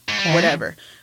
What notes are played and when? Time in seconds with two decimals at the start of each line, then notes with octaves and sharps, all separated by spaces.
0.08 G#2
0.18 G3
0.28 E2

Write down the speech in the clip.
Right. Whatever.